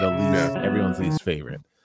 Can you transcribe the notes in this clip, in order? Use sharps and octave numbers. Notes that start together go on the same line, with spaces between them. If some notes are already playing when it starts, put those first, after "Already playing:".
Already playing: E5
C#3
F#3 B3
D#3